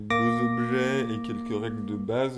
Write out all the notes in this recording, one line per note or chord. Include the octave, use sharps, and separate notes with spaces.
A#3 D6 A#6